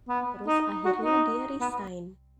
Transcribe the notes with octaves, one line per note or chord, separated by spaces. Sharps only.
B3
D#4
F#4
D#4
B3